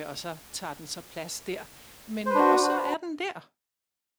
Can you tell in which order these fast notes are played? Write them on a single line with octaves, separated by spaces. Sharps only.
C5 B4 D4 F#4